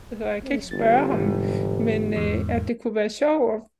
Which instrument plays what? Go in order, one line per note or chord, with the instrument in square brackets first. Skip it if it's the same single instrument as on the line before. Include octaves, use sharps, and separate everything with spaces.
[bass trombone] G1 [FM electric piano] A6
[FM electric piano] G#2 C3 E3
E2 G#2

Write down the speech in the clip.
Så jeg kan mm. ikke spørge ham, men øh, at det kunne være sjovt